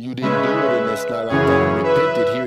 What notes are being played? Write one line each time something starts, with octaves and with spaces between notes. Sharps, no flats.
C#3 G#3 C#4 B4 E5
F#2 C#3 E3 C#4 G#4 C#5
B4 E5